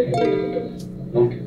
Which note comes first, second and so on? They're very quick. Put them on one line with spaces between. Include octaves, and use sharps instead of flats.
F5 A4 D#4 G4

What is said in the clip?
No.